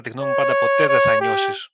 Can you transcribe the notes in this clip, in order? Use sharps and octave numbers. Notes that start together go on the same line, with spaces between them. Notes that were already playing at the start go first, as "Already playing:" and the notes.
C#5
C#5
G4